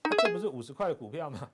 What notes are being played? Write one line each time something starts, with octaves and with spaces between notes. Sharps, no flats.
D#4
G#4
E5
G#4